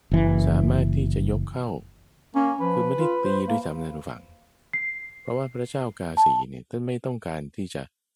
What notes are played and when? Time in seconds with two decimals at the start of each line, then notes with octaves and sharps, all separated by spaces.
0.11 F#1 E3
2.35 A#3 C#4
2.60 F3 B4
2.97 F4
3.24 C5
3.48 A#3
4.73 C7
6.17 A5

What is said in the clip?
สามารถที่จะยกเข้าคือไม่ได้ตีด้วยซ้ำนะทุกฝังเพราะว่าพระเจ้ากาสีเนี่ยท่านไม่ต้องการที่จะ